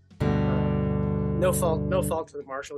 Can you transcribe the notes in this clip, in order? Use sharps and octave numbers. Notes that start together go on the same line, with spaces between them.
D2 G2 B2 D3